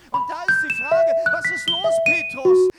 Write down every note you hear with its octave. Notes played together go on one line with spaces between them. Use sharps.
B5
G6
E7
E5
F#6
B6
G7
E5
D#7
F#4